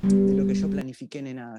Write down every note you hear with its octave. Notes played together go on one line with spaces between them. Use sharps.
G3 B3